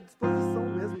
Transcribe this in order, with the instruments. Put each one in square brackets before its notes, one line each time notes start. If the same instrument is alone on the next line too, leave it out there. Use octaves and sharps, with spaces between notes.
[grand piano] G#2 F3 C4 F4